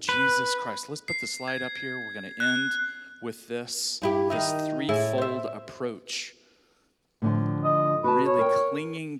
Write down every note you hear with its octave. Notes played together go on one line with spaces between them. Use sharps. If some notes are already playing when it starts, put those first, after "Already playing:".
B4
C7
G#6
F#6
G2 E4 G4
D#3 D#4 E5
A2 E4 G#4
C5 E5
A2 D3 F3
D#5
F#4 B4 A5
C#5
A#4 G5